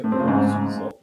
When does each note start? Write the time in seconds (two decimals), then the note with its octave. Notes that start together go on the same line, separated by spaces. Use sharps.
0.04 A2
0.12 C4
0.20 C#3
0.28 G#2